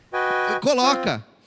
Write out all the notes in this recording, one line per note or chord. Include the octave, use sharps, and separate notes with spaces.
F#4 B4 D#5 G5 G#5
C4 F4